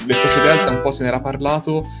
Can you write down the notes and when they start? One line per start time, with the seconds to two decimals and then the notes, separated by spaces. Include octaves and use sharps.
0.13 G3 G4 B4 E5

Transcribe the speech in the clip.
Le specie Delta un po' se n'era parlato,